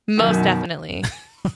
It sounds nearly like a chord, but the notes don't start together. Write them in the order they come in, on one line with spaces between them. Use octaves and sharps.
D#3 F#2 B2